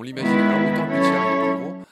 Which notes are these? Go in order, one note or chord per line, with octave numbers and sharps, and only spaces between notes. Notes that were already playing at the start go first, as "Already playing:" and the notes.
D#3 G#3 B3 E4 B4
F#3 C#4 E4 A4 C#5